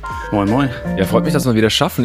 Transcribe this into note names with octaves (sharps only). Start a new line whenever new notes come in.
A#5 C6 F6
B4 G6 G#6
D5 A6 B6
F3 A#3 D5 A6
F3 D4